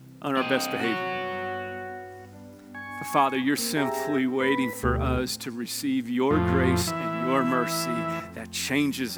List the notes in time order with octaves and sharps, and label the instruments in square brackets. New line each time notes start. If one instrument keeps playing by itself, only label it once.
[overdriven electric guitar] C4 D#5
F#4 C#5
[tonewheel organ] G#5 C#6
A#3
G4 G#4 E5 A#5
B4 B5
D2 B2 A3 G4
[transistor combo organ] F2 A2 F3
E3 E5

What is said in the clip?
on our best behavior. Father, you're simply waiting for us to receive your grace and your mercy that changes